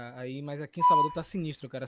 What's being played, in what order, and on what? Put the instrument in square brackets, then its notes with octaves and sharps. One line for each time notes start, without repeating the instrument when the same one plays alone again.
[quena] B5